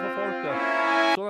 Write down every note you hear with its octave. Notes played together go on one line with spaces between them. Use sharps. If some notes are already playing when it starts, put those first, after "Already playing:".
Already playing: C4 F4
A#3 C#4 E4
G#5